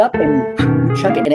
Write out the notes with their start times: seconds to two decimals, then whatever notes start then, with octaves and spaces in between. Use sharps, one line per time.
0.14 A3 A4
0.59 B2 D#3 C#4
0.90 G#4
1.09 A#3 E4 F5